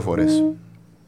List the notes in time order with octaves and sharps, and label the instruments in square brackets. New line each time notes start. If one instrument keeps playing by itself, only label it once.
[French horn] D#4